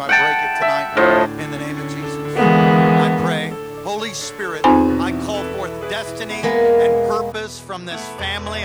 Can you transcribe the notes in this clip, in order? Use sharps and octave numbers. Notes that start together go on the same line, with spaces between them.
F#5 G5 A5
E5
A2 F3 D#5
E3 G#3 A#3 B3
C4 D#4 F4 C5 G#5 B5
G#3 A#3 B3